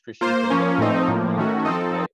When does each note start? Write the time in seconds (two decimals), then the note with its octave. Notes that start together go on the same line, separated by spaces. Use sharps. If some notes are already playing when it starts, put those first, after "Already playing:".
0.21 A#3 F4 C5
0.50 F3 A#3 C#4
0.78 A2 F3 A3 C4 D#4
1.08 A2 F3 A#3
1.37 D#3 A3 C#4 F#4
1.65 F3 C4 D#4 A4 D#5